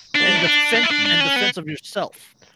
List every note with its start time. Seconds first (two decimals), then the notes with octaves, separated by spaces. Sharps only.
0.16 D4
0.36 E4
0.46 D4
0.76 D4
0.84 E4
0.91 D4
1.06 D4
1.21 C#4
1.36 B3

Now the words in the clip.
Right. defense hmm. and defense of yourself.